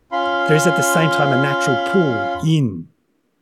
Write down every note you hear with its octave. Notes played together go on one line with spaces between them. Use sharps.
C#4 F4 F5 B5 C6